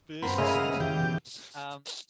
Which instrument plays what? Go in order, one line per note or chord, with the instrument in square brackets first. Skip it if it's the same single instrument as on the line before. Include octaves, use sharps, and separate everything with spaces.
[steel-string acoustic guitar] G2 A#4 F#5 [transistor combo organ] A#3 C4 B5
[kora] C#3 E4 [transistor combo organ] D#5 F5
[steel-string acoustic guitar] F#5
[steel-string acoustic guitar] E3 [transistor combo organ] G4
[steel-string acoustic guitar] B2